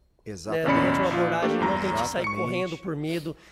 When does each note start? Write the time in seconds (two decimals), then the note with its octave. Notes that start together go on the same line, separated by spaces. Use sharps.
0.66 A1 E2 C#4 D5 B5 C#7
1.11 A#1 F4
1.42 A3 A#3 D4 G4
1.60 E2 G2 A#5
2.24 C#6 C#7